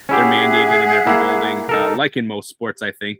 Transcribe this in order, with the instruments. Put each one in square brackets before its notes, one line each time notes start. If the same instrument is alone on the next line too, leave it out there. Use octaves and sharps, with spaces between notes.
[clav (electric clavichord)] C#4 E4 G4 [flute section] G#4 E5 F#5
[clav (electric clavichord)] A#3 E4
D#4 A4 A#4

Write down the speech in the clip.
they're mandated in every building, uh, like in most sports, I think.